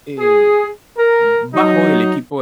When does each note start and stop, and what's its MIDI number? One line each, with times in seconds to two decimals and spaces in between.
0.18 0.66 68
0.97 1.41 70
1.54 2.13 54
1.54 2.13 63